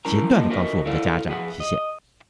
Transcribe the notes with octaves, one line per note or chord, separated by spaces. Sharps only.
G3 C#4 E4 A#4 A5 A#5
A#3 F4 D#5 A5
D3 F#3 F#4 A#4 D#5 E5
E4 F#4 A4 D5 F5
F2 G#4 E5 F#5
D#5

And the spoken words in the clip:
简短的告诉我们的家长，谢谢。